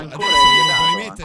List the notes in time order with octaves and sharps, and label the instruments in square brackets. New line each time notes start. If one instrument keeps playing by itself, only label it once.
[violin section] B5